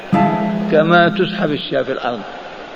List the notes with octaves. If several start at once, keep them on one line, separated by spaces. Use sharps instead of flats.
F3 G#3 E4 F5 A5